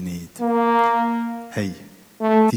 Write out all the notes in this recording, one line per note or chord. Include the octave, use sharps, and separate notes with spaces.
A#3
A3